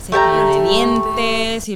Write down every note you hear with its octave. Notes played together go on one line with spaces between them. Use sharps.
A3 G4 A5 A#5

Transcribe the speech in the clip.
cepillo de dientes. Y